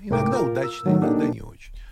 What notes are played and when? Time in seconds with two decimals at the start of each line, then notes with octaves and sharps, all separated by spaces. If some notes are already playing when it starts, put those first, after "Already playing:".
0.11 C2 G#2 A3 A#4 G5 D6
0.33 F4 A#4
0.64 E6
0.86 D#3 F#3 A3 D#4
1.02 A#3 D4 D#4 G4 A4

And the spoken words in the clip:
Иногда удачная, иногда не очень.